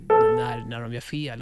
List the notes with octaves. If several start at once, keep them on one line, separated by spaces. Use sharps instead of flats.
A4